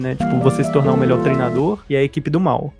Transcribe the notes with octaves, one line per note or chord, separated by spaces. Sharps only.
E3 G3 A#3 F5
D5
E5
E3 G3 A#3 A4
F4
E5